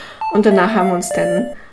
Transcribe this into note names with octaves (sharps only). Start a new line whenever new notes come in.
A5
E5
F5
D5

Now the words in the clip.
Und danach haben wir uns dann